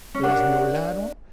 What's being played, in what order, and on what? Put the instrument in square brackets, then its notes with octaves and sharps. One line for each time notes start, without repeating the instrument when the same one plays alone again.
[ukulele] C#4
[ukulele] D4 [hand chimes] G4 A#4 C#5 F#5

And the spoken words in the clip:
las violaron